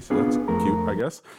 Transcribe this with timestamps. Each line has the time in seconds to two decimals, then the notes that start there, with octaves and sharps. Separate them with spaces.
0.10 B3 C4 D4 F4 G#4 B4
0.48 F2 A3 A#4 A#5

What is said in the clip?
So that's cute, I guess.